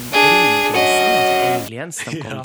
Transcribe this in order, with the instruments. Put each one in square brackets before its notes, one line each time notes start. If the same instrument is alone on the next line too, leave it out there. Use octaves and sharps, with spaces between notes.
[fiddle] D4 G#4
[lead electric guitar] C#4 F#4 [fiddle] D#5